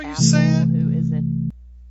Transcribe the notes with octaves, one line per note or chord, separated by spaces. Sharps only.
C3 E3 A3